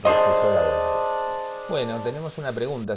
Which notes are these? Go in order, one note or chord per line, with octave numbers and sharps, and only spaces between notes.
D4 G#4 C5 D#5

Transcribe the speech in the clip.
proceso laboral. Bueno, tenemos una pregunta